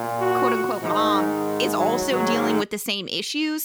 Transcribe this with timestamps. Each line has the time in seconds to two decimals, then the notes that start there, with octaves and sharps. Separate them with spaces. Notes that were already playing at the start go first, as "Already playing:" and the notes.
Already playing: A#2
0.18 F#4
0.81 G#2 D#3 D#4
1.77 F#3
2.09 G#2 D#3 F#3